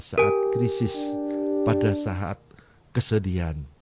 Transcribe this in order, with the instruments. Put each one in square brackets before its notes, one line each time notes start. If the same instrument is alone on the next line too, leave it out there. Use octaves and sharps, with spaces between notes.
[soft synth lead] G4 [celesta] A#4 G#5
[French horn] D4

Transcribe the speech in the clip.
saat krisis, pada saat kesedihan.